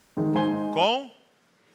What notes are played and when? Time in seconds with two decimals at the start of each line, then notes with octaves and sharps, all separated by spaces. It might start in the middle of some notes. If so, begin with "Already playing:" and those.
0.17 G#2 D#3 G#3
0.35 G#2 D#4 C5 G#5 C6 G7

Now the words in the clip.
Com